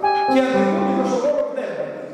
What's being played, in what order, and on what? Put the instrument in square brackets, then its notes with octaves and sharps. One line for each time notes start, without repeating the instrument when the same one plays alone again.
[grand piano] G4 [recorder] G#5
[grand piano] C4
G3
G3